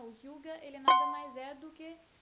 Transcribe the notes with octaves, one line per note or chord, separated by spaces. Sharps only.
F#5 C6